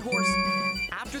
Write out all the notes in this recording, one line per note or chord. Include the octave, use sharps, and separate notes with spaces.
F#3 G3 C#5 D7